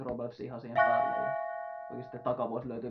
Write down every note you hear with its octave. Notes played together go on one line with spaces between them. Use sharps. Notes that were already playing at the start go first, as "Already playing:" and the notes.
E5 F5 G#5 C#6 F#6 A#6